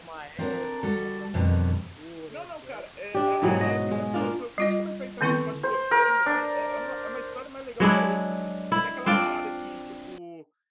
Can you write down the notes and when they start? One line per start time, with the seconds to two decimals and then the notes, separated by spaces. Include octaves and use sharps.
0.38 C4 D4 A4 A#4
0.83 G3 F#4 A4
1.34 F2 B2 D3 D#3 G3
3.14 D4 G4
3.42 G#2 B2 E3 F#3
3.60 F#4 D#5
3.91 G#3
4.14 A#3 D4 F4
4.58 G3 F4 D#5
5.21 D3 D#3 B3 C4 E4 C#6
5.63 C5
5.91 A#4
6.26 D4
7.80 F#3 G#3 D4 E4
8.72 E4
9.06 C4 D4 F4 D5